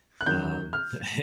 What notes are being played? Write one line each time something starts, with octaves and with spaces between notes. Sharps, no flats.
F#6
F#2 D#3 F#3 G6
F6